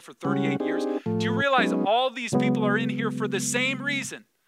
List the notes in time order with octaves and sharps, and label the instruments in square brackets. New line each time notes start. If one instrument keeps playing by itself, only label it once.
[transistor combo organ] C#3 G3 G#3 C#4 F#5
C4 D4 D#4 G4 G#4
A2 F3 A3
F#3 G#3 B3 C#4 D#4
[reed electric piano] C#3 F#3 G#3 B3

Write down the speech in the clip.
for 38 years? Do you realize all these people are in here for the same reason?